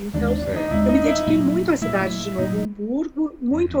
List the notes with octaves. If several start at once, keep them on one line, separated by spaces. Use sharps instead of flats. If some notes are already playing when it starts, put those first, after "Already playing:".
D#2 D#3 G#3 C4 D4
D4
D4
D#4
D#2 D#3 G#3 C4 E4
D#4
E4
A#2 F#3 A3
A#2 F#3 A3 E4
A#2 F#3 A3 D#4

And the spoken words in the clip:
Então, certo. eu me dediquei muito à cidade de Novo Hamburgo, muito uhum.